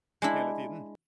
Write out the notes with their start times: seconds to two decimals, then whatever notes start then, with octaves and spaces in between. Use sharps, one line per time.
0.22 G#3 D4 E4